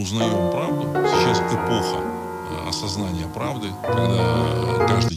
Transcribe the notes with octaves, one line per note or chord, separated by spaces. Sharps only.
F3 D5
D3
F#4
G#4
F2 A#4
F2 A#4
F#3
D#3
G#2
G#2
D5
A#2 B4
A#4
F#3
A#4
A#2 G#4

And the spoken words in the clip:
узнаем правду. Сейчас эпоха э, осознания правды, когда каждый